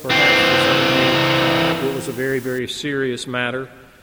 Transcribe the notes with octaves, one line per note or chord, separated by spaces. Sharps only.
E3 C4